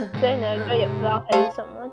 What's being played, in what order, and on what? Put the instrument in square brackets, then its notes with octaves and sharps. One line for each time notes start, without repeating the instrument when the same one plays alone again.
[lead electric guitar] B1 G#2
[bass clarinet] C3
[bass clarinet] A3 [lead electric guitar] G#4 [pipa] A4 C5 F5